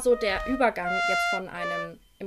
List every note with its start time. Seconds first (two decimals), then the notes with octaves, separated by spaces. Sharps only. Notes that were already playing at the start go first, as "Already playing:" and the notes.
0.12 D#5
0.85 F5
1.59 D5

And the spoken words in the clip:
so der Übergang jetzt von einem im